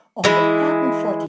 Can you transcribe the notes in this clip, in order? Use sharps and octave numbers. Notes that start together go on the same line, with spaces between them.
E3 G#3 E4